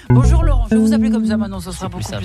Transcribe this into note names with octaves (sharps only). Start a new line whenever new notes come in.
B2
B1
F1
A3